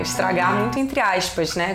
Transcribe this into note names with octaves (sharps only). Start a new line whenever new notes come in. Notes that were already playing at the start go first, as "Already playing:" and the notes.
Already playing: B2
B3
B2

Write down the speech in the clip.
Estragar muito entre aspas, né?